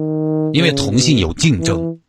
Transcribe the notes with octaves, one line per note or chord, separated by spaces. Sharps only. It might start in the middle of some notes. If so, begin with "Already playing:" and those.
Already playing: D#3
C#3
B2
E3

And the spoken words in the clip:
因为同性有竞争，